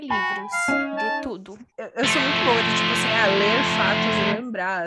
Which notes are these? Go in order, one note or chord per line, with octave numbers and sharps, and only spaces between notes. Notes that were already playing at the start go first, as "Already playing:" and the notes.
F#4 G5 G#5 B5
F5
C#4 D#4
A5
F3 A3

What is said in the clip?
livros, de tudo. Eu, eu sou muito boa de, tipo assim, ah, ler fatos e lembrar,